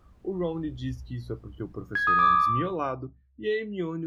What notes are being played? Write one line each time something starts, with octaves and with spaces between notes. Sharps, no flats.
G#6
D#6
D6